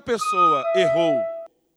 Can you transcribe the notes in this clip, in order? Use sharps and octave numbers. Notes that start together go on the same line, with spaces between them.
D#6
E5